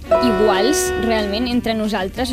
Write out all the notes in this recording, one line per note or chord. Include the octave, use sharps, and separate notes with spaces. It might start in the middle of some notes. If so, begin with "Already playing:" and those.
F#4 B4 E5